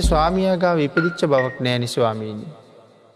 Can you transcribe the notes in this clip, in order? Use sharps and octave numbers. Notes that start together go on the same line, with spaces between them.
G#1
E5
F6
A#6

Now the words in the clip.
ස්වාමියගාව ඉපදිච්ච බවක් නෑනි ස්වාමීණි.